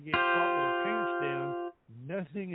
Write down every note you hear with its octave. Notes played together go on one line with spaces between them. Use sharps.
F4 G4 C5